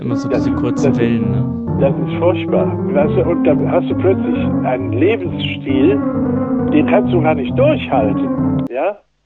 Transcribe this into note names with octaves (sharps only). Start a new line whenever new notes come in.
C#4
E2 B2 D4
C#4
D4
C#4
F2 D3 B3
A#3
F2 C3
F#2 D3 F3
D#3
E3
E3
G#2
F#3
G#2 F3
G3
E2 C3 A3
C4
G2 D3
G#2 C#4
C#4
A#3
B3
F#2 C#3 C4 C#4
C#4
G#2
G2 D3
G2 D3 D4
C#4
C#4
C4
G2 D3 A#3
B3
C4
A#3
G2 D3 B3
C4
B3
F2 C3
F2 C3
F#2 D3 C#4
C#4
C#4
C4
F#2 D3 C4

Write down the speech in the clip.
immer so Das- diese kurzen Wellen, ne? das ist furchtbar. Weißt du, und dann hast du plötzlich einen Lebensstil, den kannst du gar nicht durchhalten. Ja?